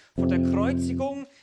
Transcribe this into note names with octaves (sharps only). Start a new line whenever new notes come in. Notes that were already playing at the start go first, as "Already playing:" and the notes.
F2 C3